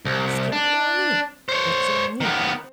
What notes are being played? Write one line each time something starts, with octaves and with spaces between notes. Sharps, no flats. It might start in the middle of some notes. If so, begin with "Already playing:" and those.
C2
D4
C5 C#5
D#3 B3